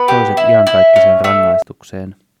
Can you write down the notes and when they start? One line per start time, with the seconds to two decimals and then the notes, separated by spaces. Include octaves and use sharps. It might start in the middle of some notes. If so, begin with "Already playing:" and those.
Already playing: B3 B4
0.08 G4
0.37 E4
0.67 E4
0.96 C#4
1.24 A3